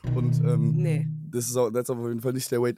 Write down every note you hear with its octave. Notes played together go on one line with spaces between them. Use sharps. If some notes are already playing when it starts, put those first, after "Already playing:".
B2 D#3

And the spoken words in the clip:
Und ähm, Nee. das ist auch, das ist auf jeden Fall nicht der Way.